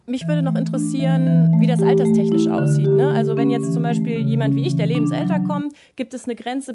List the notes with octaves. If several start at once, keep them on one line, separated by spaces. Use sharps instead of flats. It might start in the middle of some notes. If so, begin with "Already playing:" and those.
E3
A3
D4
E3
E3
A3
G4
A3
E4
D3
G4
A3
C#4
E3
A3
C#3
C#4
E3
D4
F#3